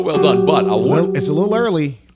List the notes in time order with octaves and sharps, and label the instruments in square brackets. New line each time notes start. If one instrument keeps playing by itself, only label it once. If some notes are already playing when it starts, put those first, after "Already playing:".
[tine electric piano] F#3 F#4 G4